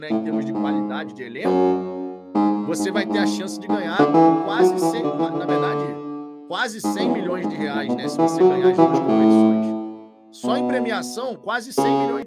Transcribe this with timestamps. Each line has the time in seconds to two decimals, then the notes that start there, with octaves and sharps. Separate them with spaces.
0.10 A2
0.32 A2
0.55 G#2
1.44 F#2
2.35 G#2
2.79 G#2
2.94 A2
3.09 G#2
3.69 G#2
3.99 D3
4.14 E3
4.59 F#3
4.82 E3
5.04 D3
5.19 E3
5.34 D3
5.49 D3
6.84 G#2
6.99 F#2
7.06 E2
7.29 F#2
7.43 G#2
7.59 G#2
7.73 A2
7.88 B2
8.04 D3
8.18 E3
8.41 F#3
8.63 F#3
8.78 E3
8.93 C#3
9.08 A2
10.44 B2
11.78 C#3